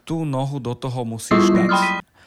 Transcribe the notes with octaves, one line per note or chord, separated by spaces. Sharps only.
G3 E4 F4 D#6 E6 C7
F#3 A#6
G5 B5 C6 D#6 F6
B6 D#7